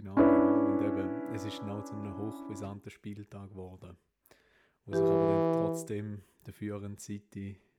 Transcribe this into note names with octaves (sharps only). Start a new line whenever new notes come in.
C#4 D4 E4 B4
E3 G4